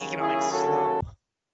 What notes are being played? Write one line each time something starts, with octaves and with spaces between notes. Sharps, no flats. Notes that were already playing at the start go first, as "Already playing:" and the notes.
Already playing: D#2 C#3 F#3
E4 G#4
F#4 A4